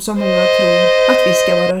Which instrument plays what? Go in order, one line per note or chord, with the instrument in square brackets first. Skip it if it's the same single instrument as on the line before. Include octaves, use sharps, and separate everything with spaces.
[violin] C5 D#5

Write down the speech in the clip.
så många tror, att vi ska vara